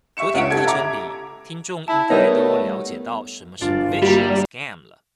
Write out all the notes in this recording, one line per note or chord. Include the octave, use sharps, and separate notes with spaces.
G4 E5 C#6 C#7 E7
C#2 C#4 F#5 D7
G4 A4 G#6
E5 A#5 D6
E4 A5
G3 B3 D#4 A#4 C#5
D#3 A3
G1 D4 F4
G3 A#3 F#4 G4 E5 A#5